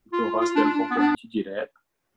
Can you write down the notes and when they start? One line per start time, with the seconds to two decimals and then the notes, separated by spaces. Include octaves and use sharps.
0.13 F4
0.41 F4
0.56 D4
0.70 D4
0.91 B3
0.98 D4